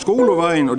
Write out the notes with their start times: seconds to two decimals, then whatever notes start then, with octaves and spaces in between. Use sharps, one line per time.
0.18 B4